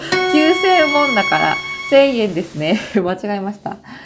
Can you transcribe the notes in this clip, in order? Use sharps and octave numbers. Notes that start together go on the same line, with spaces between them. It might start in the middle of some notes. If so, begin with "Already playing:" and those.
F#4 C#6